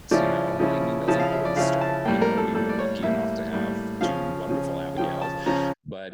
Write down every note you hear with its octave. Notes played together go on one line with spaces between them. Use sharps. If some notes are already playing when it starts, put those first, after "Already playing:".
C#3 F3 C#4 E4 D5
C#3 F3 C#4 E4
C#3 F3 C#4 E4 A5
F5
E5
D5
C#3 F3 C#4 E4 F5
A5
A2 G3 A#3 G5
A#4
A4
A2 G3 A#3 A4
D5
C#5
A2 G3 A#3 E5
A2 G3 A#3
C#3 F3 C#4 F5
C#3 F3 C#4
C#3 F3 C#4 G5
A5
C#3 F3 C#4 A#5